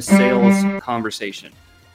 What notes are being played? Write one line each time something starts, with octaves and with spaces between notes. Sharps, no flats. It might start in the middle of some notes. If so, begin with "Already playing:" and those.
G3
G3